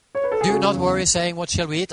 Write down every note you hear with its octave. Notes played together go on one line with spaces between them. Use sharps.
C#5
B4
A4
G#4
C#3 F#4
E2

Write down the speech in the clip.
Do not worry saying what shall we eat.